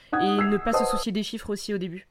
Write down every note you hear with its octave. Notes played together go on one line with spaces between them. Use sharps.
D#4 F#5 D#6 G#6
E6 G#6 C7
B4 C5 D#5 F#5 A5 D#6